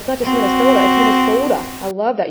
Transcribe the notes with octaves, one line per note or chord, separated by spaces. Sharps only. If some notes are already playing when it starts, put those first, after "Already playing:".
C4 F#4